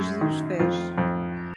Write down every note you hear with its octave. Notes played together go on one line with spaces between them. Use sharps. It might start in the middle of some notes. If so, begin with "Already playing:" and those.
Already playing: F#2
D#3
F2 F4
F2